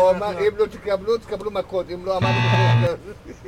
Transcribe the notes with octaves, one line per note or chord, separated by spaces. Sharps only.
A#2 A5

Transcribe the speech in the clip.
הוא אמר, אם לא תקבלו, תקבלו מכות. אם לא אמרנו בכלל, תקבלו.